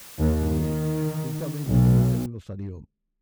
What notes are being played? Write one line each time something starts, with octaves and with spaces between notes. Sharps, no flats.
D#2
D#3
B1